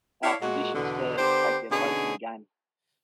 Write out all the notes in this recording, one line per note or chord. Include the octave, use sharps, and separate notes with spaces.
E4 A4 C#5 D5 E5 F5
A#2 G#3 F#4
E2 B2 D3
D3 B3 G4 C5
B2 D3 C#4 D#4 G#4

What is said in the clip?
uh, positions to take their place in the game.